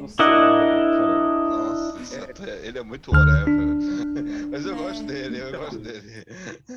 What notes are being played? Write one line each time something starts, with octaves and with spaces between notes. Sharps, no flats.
D4 E4 A#4 D#5 F#5
D2 D3 F6
D4